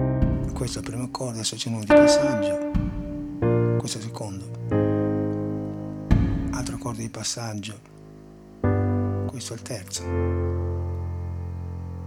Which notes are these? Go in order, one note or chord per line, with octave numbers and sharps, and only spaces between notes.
C#4
D4
D4
C#4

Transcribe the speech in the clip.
Questo è il primo accordo, adesso c'è uno di passaggio, questo è il secondo. Altro accordo di passaggio, questo è il terzo,